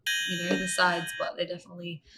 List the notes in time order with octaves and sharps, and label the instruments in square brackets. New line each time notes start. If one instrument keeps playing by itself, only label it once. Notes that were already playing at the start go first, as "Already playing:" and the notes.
[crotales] G6 G#6 A#6 D#7 F#7 G7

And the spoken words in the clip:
you know, the sides, but they definitely